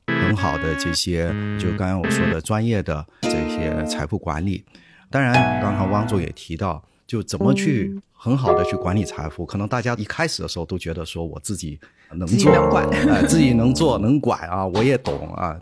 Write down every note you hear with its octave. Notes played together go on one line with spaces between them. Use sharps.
C3 E3 A3 E4 G#4
C#4
G#2
C3 G#3 A3
A#3 D#4 F4 A4 D#5
B1 G#2 B2 B3 E5 F#5 G#5
G3
F4 F#4 G#4 D#5 F5 F#5
D2 A4 A#4 C5 C#5 C#7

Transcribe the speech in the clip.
很好的这些，就刚刚我说的专业的这些财富管理。当然，刚刚汪总也提到，就怎么去很好的去管理财富。可能大家一开始的时候都觉得说我自己能做，能管，哎，自己能做能管啊，我也懂啊。